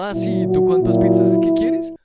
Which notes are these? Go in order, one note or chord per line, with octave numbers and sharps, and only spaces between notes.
A#2 F#3 E4
F#4
A#2 F#3 E4